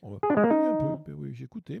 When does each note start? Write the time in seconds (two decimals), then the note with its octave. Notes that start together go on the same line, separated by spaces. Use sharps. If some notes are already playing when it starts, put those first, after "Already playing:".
0.23 G#4
0.30 D4
0.37 G#3
0.44 A#3
0.50 D#4